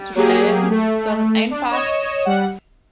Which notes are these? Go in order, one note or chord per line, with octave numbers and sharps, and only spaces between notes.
F#3 A#3 G4 G#4
A3
D4
C#5 D#5 E7
G3 F#5